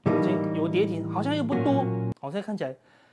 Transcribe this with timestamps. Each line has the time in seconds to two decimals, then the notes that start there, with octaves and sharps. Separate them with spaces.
0.06 A2 E3 G3 A#3 D#4
1.52 A#2 F#3 A#3 C#4 F#4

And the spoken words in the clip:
好，今天有跌停，好像又不多，好，像看起来